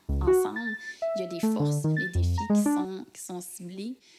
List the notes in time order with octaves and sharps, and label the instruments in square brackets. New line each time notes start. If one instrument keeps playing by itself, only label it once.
[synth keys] C#2
F#4
A6
E5
A3
D3
D#3
A6
F2
A#5
G#3
D4